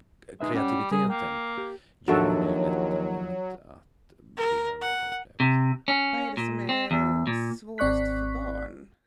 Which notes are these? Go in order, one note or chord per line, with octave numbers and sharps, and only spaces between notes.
G#3 D#4 B4 E5
G3 C#4 C#5 F#5
G3 G#4 A#4
A#3 G5
G4
D#2 F3 F#3 D4 F#4 A4 E5
A#4
F#5
C3
C#4
A#2
C4
E2
A#2
G#1 C4 D5 C#6 F#6 B6